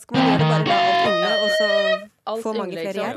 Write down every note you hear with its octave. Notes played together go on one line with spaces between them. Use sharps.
E3 C4
D#3
F#4 F5
D#5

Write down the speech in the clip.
skal man gjøre da? Bare la alt yngle, Ja, og så Alt få mange flere ikke?